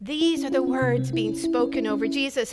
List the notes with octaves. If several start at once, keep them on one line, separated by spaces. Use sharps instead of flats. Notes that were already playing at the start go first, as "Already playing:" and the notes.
E4
C#4
F4
C4
C3
C4
E4
C#4
E4
C#4
E4
C#4
E4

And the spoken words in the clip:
These are the words being spoken over Jesus.